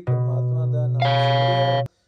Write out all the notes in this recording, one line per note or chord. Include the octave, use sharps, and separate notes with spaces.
B2
C#5 F5